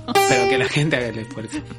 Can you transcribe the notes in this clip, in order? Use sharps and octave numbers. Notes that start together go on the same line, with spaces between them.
G4